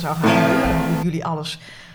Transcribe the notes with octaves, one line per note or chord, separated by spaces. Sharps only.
E2 A2 F3 A3 C4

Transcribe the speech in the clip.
zou gaan gebeuren. Hoe jullie alles